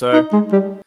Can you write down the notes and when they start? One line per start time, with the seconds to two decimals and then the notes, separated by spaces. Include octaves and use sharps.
0.13 D#4
0.33 G#3
0.52 G3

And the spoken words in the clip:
So,